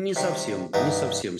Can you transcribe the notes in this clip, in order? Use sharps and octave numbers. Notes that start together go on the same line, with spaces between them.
C3 D#3 G3
G2 E3 B3 D#4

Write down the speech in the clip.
не совсем, не совсем.